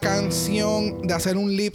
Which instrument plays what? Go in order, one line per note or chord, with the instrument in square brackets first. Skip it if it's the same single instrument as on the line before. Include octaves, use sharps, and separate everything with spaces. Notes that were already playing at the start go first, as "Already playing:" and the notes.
[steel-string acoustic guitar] E2 G2 A#2 E3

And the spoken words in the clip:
canción de hacer un lip